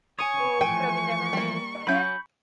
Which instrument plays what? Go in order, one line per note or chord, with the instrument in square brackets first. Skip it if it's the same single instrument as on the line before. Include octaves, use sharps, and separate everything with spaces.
[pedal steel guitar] C#5 [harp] G#5 D#6 [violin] C#6
[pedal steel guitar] E3 F3 A3 [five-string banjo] G5 [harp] G#5
[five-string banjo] G3 A#3
[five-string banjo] F#3 C#4 [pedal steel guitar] B5 G6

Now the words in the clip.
o programa íntegra.